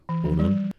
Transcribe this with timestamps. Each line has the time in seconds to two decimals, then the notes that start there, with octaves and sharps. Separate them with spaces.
0.09 E3
0.25 F3
0.39 G3